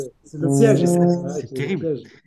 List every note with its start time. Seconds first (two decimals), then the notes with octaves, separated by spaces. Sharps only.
0.42 C#3
0.78 F3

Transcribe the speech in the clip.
c'est le piège. Ouais, c'est c'est le terrible.